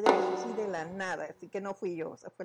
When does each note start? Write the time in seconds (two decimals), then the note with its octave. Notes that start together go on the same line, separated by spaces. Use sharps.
0.06 F#3 G3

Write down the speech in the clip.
de eso así de la nada, así que no fui yo, fue